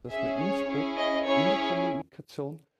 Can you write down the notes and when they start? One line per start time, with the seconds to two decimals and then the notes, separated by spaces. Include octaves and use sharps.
0.11 C#4 G#4 E5
0.39 C#5
0.68 C#4 E4 G#4
0.97 D#5
1.25 C#4 E4 G#4 C#5